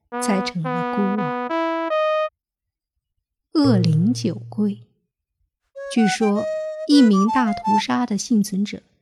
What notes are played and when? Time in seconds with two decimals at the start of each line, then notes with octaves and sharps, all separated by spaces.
0.12 B3
0.65 B3
1.17 B3
1.50 E4
1.90 D#5
3.64 A#2
5.75 C#5
5.96 F#5
6.20 G5
6.34 D#5
6.90 B4
7.13 D6
7.27 A5
7.45 F5
7.63 A5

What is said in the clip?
才成了孤儿。恶灵酒柜，据说一名大屠杀的幸存者